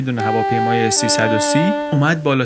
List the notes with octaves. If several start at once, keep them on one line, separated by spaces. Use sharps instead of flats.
G4
D4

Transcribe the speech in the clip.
دونه هواپیمای 330 اومد بالا